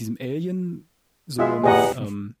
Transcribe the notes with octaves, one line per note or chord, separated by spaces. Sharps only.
G#3 F4 E5
E2 G4 D#5 F#5 G#5 A#5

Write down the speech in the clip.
diesem Alien so ein ähm,